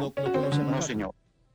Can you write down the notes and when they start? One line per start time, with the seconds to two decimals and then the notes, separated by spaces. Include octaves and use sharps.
0.17 C#4
0.26 F#4
0.34 C4
0.43 C#4
0.52 D3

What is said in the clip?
no- no conoce a No, Macaco. señor.